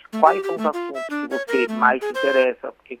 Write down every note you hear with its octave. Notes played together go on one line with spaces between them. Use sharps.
A3
G4
G4
A3
F4
E5
D4
C#5
A#4
A3
G#4
C5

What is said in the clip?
quais são os assuntos que você mais se interessa, o